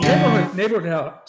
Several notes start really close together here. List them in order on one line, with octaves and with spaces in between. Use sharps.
D3 F3 C#4